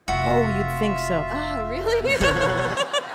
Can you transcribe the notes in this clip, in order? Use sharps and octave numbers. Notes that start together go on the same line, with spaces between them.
F1 F4 F#4 E5
B2 A4 C#5 F#5